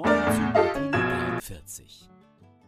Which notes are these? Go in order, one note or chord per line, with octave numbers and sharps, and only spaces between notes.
E2 A3 D4 A#4 D5 F6
E2 A2
F4 G4 A4 D#5 F5
C#4
A#1 B2 F4 G#6 E7